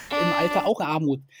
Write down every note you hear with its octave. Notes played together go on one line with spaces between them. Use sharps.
D4